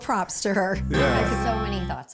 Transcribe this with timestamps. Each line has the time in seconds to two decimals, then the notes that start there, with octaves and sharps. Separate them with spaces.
0.75 C2
0.94 F3 G5 C#6 E6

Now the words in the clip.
props to her. Yeah. I have so many thoughts